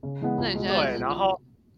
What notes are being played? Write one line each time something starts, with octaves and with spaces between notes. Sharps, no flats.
C#3
E3 G#3 B3
C#2
B2 G#3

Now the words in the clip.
那你现在对，然后，